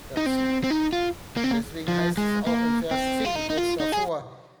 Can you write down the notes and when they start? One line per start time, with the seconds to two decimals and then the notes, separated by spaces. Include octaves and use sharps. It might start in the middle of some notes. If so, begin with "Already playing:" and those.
0.17 D#4
0.26 C4
0.64 C4
0.70 D#4
0.93 F4
1.37 A#3
1.44 C4
1.51 A#3
1.88 F3
2.17 G#3
2.47 A#3
2.91 C4
3.25 F4
3.36 D#4
3.50 D#4
3.57 F4
3.80 D#4
3.92 G#4